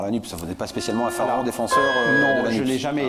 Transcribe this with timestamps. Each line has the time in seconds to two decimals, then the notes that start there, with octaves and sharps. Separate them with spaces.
0.73 F4
1.71 B4 C5 C6 G#6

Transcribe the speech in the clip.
la NUP. Vous n'êtes pas spécialement un fervent défenseur euh, non, de la je ne l'ai jamais